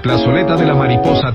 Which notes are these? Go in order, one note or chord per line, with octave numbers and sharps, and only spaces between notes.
A#3 C#4 E4 G#4
C#3 F#3 B3
B2 G#3 C#4